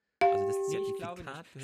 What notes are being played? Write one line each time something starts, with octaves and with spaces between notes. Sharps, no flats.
G4 F5